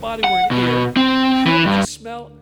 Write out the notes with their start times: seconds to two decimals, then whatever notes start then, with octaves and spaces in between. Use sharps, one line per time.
0.24 F#5
0.51 B2
0.97 C4
1.46 E3
1.66 G2